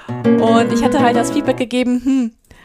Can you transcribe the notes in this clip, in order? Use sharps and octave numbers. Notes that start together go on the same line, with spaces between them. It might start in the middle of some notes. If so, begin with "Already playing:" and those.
B2
B2 A#3 C#4
B2 D#4
A#3 C#4
G#3
B3
G#3 A#3
G#3 B3
B2 B3 D#4
B2 C#4 E4
G#3
B2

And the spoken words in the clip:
Und ich hatte halt das Feedback gegeben, hm,